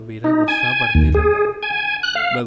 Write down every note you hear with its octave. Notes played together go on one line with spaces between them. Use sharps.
D#4
G#5
D#2
G#4
G#5
F#6
F5